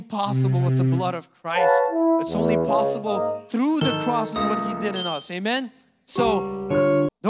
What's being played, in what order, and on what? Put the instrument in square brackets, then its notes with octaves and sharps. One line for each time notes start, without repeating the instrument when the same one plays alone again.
[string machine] C3
[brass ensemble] G#4 B4 C#5 F5 F#5 A5
E4
E2
C#2 C#3
G#2 A#3 D#5
[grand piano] D#3 [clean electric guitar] A4 [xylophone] A#4
[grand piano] C#2 [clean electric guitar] A3 A#3 [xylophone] D#6
[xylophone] G7
[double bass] C#2 G3 [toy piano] G4 F#5 A#5
[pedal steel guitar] D3 F4 F6 [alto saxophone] C#5